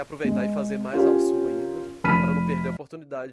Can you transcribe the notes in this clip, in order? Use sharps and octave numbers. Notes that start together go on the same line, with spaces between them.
G#3
C#4 F4 G4 A#4 C#5
F1 B5 F6 B6 D#7